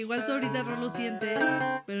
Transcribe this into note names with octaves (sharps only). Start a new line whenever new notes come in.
A3
C#3
E2
F#3
A3
C#4
C4 D#4
C#3
C4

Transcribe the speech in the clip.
igual tú ahorita no lo sientes, pero